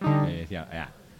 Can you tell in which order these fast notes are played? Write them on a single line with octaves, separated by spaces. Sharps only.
G3 D#4 D3